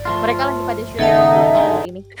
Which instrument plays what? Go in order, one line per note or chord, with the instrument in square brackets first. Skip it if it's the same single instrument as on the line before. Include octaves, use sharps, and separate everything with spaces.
[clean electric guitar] F3 A3 F4
[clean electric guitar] D#2 C#3 B3 [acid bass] D#4 [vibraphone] A4 D#5 A5 [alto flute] E5
[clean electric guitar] G#2 D3 G#3